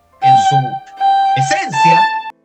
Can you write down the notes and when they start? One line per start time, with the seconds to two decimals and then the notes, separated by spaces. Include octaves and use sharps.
0.23 G5
0.99 G5
1.74 A5